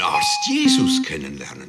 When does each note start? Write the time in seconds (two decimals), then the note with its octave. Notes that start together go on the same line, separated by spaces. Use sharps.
0.14 G#5
0.65 C4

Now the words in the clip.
Arzt Jesus kennenlernen